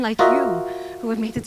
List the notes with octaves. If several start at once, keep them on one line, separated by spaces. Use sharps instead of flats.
F4 F#4 A#4 D#5 E5